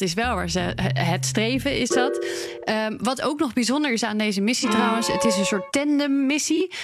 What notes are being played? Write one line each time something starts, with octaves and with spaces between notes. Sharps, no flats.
D#2
D#1
C3
F#1
F4 G4 A#4 B4 D5
G#3 F4 A4
C#5 A5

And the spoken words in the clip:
is wel waar ze het streven is dat. Um, wat ook nog bijzonder is aan deze missie trouwens, het is een soort tandem-missie.